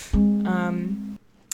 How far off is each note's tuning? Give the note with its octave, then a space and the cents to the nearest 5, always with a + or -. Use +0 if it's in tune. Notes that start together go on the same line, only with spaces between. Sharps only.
G#3 -20 C4 +10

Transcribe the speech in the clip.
Um,